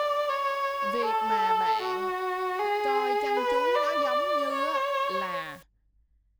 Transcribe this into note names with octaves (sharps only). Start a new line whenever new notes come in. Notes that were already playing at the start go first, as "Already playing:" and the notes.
Already playing: D5
C#5
A4
F#4
G#4
B4
D5
C#5